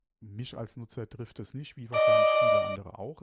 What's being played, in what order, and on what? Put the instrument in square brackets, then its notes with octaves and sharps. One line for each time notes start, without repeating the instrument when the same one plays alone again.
[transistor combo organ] D5 [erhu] D#5